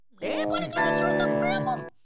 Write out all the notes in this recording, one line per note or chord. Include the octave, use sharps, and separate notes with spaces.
G#2
D2 E3 A5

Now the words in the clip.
everybody got insurance on grandma.